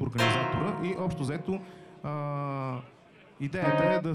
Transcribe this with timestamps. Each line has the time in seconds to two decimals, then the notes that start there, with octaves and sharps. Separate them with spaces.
0.18 D#3 F#3 E4 F4 A#4 C5
3.62 D3 C#4 D#4 C5 D#5